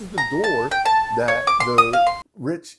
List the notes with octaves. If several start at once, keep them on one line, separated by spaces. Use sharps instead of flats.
A#5
A5
G5
A5
C#5
D6
C6
D#6
F5
C6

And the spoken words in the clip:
is the door that the rich